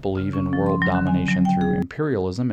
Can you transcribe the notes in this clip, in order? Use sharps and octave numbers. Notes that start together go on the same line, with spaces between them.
C#3
C#4
F3
C6
F#3
D3
G#5
F#3
G5
G#4